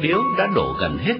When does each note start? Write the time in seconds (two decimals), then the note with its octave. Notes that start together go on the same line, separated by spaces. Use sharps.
0.13 C#6